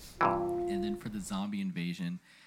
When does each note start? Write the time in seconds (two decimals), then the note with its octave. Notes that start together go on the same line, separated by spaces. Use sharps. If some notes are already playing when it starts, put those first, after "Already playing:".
0.21 G2 C3 E3 F4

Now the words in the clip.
And then for the zombie invasion,